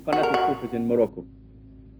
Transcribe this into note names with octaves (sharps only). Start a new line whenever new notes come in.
F#4
A#4
F#4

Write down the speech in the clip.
fanatic Sufis in Morocco.